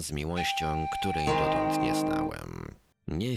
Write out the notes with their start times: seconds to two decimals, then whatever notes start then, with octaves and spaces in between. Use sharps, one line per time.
0.37 G5
1.27 D#3 G#3 C4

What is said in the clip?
z miłością, której dotąd nie znałem. Nie